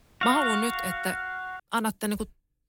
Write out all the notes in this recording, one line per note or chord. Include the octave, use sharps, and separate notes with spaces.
F#4 F5